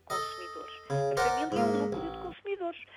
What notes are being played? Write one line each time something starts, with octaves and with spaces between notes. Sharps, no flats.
A4 D#5
C#3
A#4 C5 D5 F#5 A#5
G#2 A#3
A1